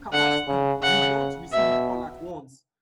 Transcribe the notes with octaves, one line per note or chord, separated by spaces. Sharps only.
D3 F#5
C#3
C#3 F#5
B2 E5